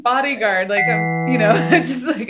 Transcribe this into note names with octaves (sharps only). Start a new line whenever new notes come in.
E3 F#5 B6 C7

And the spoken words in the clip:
bodyguard. Like I'm, you know, just like